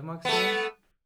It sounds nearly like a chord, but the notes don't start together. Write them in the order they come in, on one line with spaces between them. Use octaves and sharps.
B3 A3 A4